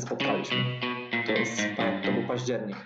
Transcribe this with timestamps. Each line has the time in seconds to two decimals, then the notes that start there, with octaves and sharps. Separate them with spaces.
0.21 C#3
0.52 B2
0.83 B2
1.13 A#2
1.28 A2
1.35 A#2
1.58 G#2
1.80 G2
2.04 G2